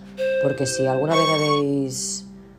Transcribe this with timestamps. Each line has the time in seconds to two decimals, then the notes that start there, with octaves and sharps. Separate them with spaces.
0.18 C5
1.11 C#6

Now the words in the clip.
Porque si alguna vez habéis